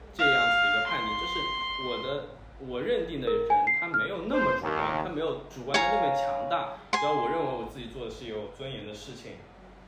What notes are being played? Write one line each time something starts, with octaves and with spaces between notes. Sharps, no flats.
F5
C6
A#4
G#5
C7
F6
C5
D#2
C#5 F5 G#5 A#5
G#5 C6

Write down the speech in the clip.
这样子的一个判定，就是我的我认定的人他没有那么主观，他没有主观的那么强大。只要我认为我自己做的是有尊严的事情，